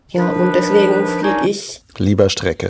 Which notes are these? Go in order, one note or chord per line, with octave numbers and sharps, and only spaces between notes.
D#3 F3 D4 B4
D4 D#4 A#4 C#5 G#5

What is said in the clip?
Ja, und deswegen fliege ich lieber Strecke.